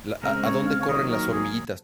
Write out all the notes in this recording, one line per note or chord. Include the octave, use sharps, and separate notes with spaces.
C#3 G#3 C4 A#4
C#5
F5
C#5
D#3 F#3 A#3 D#5
A#4
G#4